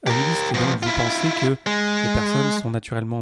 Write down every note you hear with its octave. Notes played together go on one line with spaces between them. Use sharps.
G4 A#4
B2 F3
E4 F4
G#3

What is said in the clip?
agiliste, et donc vous pensez que les personnes sont naturellement